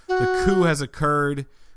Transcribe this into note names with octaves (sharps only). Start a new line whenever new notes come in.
F#4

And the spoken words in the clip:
the coup has occurred.